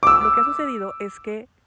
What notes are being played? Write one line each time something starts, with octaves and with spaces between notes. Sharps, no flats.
D6 E6